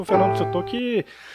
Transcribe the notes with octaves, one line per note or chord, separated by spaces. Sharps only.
A4
A2 G4